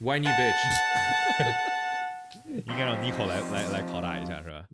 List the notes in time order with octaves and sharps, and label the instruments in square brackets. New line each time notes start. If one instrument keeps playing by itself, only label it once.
[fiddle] F#5 A5
[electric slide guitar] F3 C4 D#4 G4 C5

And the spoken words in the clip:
，Whiny bitch，应该让 Nico 来来来拷打一下是吧？